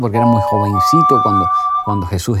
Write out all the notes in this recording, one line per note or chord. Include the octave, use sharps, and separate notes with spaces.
D5 G#5 B5
F#5 D6
B5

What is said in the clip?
porque era muy jovencito cuando, cuando Jesús